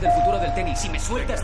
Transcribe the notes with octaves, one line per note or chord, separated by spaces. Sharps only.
F5